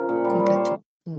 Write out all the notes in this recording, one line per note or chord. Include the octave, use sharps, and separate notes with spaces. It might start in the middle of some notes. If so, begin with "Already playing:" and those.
Already playing: C#3 F3 A#4
A#2
G3
G3
C#5
G3 C5